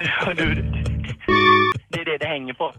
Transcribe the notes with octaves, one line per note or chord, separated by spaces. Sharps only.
A1 D2
G#2 F#4 C#6 D6 A6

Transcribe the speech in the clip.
du, det- det är det det hänger på.